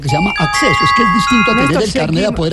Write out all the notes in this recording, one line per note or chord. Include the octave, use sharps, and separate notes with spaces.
G#5 F7
D#6 G#6
C#6 B6 C7 F7
C#6 G#6 B6
F6 C7 D#7 F7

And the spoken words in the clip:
que se llama acceso, es que es distinto a tener Néstor, el carnet a poder,